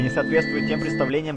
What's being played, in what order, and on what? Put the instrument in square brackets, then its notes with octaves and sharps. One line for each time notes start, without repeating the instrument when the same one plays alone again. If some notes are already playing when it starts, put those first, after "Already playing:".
Already playing: [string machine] D3 A3 C4 E4 [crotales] A6
[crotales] B6